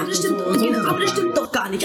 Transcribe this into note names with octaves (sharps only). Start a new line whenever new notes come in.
F#3 D#5
B3 E4 A#4
F#3
B3 E4 A#4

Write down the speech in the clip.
Aber das stimmt, so, so genau, aber das stimmt doch gar nicht.